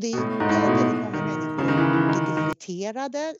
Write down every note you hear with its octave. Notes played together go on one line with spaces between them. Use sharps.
B2
A2
G#2
A2
B2
D#3
C#3
D#3
E3
E3
D#3
D#3